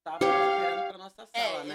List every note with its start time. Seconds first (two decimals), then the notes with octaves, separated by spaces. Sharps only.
0.21 G4 C#5 F5